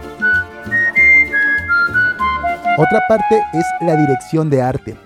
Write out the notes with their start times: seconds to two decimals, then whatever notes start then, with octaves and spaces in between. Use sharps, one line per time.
0.22 F#6
0.72 A#6
0.96 C7
1.33 G#6
1.69 F6
1.94 F#6
2.19 C6
2.43 F5
2.64 F5
2.81 F#5
3.18 G#5
3.54 F#5
3.79 G#5
3.91 F#5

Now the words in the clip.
Otra parte es la dirección de arte.